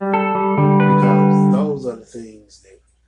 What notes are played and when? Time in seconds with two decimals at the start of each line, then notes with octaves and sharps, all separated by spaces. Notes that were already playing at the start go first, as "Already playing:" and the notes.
Already playing: G3
0.14 A4
0.35 G3
0.57 D3 G3
0.80 B4
1.03 G3